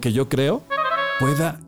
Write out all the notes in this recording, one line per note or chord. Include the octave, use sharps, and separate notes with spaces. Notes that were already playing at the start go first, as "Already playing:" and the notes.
C#5
D#5
C5
E5
C#5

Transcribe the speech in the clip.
que yo creo, pueda